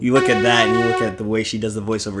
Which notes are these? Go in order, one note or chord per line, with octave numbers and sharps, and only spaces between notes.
F#4